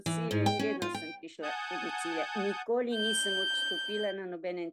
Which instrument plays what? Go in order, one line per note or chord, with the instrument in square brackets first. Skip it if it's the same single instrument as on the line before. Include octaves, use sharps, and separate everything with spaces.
[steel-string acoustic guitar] E3
G#2
G5
C#4
F4
G5
[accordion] F#5 G#5 A5 D#6 G6
[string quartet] G6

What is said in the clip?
cilja, in vedno sem prišla do cilja. Nikoli nisem odstopila na nobenem